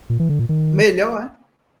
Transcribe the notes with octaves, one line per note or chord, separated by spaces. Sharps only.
A#2
E3
D3
A#2
D#3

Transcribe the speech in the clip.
Melhor, é?